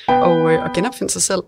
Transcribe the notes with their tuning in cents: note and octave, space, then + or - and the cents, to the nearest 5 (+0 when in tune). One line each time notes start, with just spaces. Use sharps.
B3 +0 B4 +0 G5 +0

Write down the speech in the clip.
og, øh, og genopfinde sig selv.